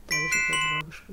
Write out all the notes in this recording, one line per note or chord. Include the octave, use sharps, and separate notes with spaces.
C6 B6 D7
F#6 C7 E7
C6 F#7
E7